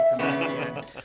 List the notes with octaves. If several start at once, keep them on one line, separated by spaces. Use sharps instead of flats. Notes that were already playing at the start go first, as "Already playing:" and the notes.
Already playing: E5
E2 C#3 B3